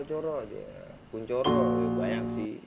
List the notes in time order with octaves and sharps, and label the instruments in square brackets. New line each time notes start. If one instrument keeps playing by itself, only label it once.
[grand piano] A#1 F#4 C6 G7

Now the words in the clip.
coro aja. Kuncoro ya banyak sih.